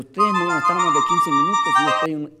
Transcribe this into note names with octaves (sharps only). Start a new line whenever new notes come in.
C6 D#6
A5 C6
F5 A5
C6 D#6
A#5 D6
A#5 D6
A#5 D6
A#5 D6
A#5 D6
A#5 D6
G5 A#5
C5 D#5